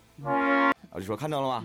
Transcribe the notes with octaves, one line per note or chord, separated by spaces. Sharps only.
A#3 C#4 F4